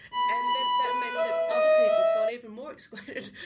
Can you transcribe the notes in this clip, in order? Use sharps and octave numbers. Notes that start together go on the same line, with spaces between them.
B5
B5
B4
E5
D#5
E5